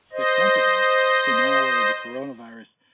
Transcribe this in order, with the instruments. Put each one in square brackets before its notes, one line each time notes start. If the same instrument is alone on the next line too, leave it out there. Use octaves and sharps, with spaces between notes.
[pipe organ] C5 D#5